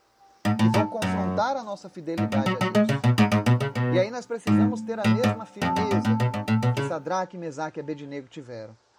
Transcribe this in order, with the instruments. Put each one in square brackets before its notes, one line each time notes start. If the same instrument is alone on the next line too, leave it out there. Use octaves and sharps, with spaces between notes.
[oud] G#2
A2
G#2
F#2
G#2
G#2
F#3
F#3
G#3
C#3
B2
G#2
G#2
B2
C#3
B2
G#2
A2
G#2
F2
F#2
G#2
A2
B2
G#2
A2
B2
C#3